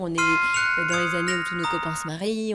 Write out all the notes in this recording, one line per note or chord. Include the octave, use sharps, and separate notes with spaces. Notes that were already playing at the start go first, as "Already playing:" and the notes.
C6 F6 C7 D#7
F#6 C#7 F7
D#6 G#6 C#7 F7
F6 A#6 F7
A#5 D#6 A#6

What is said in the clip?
On est dans les années où tous nos copains se marient.